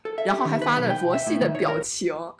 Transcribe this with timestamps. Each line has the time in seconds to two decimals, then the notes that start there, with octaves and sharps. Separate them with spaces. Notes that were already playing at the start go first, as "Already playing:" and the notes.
0.05 A4
0.18 E5
0.32 G4
0.45 D#3
0.62 B4
0.77 B1
0.90 G5
1.14 E5
1.27 A2
1.41 D#3
1.55 C#5
1.68 A#4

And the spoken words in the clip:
然后还发了佛系的表情，